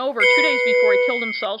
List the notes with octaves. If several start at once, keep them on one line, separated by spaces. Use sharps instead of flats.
B4 C7 C#7 G7